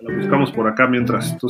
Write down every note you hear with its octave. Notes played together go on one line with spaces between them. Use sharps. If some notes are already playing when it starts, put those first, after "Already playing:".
D3 G3 F#4
G4
F#3 F#4
A3
B2 A3 B3
D3 D4
E3 E4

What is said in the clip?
buscamos por acá mientras tú